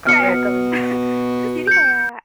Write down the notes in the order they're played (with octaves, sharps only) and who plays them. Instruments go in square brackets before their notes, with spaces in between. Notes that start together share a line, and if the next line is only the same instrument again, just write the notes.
[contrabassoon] B2 [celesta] F6 C#7
[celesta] G6 C#7